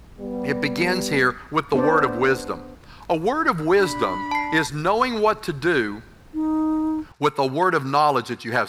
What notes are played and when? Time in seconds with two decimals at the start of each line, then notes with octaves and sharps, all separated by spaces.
0.20 G3 B3
1.74 B3 D4 C5 D5
3.79 D4 B5
4.31 A5 C7
6.34 D#4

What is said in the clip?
it begins here with the word of wisdom. A word of wisdom is knowing what to do with the word of knowledge that you have.